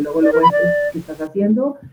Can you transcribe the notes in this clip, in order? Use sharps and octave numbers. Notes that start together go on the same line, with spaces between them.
D5
A#4
B5
D5